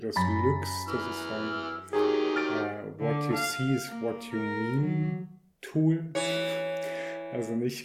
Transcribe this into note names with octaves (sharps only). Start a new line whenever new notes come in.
F#2 A#5 B5 A6
E3 E6 F6
D#3 F#3 G4 G#4
F6 A6 D7
D3
F5
A#3
A#4
F#3
E3 C#5